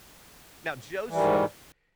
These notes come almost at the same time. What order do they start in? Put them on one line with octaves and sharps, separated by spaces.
E3 G3 D#3 G#2